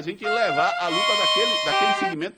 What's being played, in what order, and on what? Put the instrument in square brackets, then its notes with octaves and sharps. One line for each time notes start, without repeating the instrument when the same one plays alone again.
[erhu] F5
[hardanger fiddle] D#5 C6 [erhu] C#6
[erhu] G4